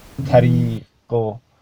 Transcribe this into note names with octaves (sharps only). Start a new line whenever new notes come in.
C#3
C3
D3
E3